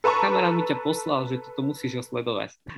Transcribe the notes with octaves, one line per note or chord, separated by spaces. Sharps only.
A4 B4 A5 A#5 C#6